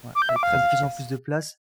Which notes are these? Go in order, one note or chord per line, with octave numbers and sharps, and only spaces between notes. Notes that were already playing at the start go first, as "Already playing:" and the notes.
D6
G6
E5
D6
F5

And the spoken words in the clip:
Ouais, elle prend de plus en plus de place.